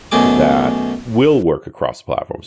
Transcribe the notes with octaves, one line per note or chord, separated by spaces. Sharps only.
F#2 B2 A3 G#4 D6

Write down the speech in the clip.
that will work across platforms.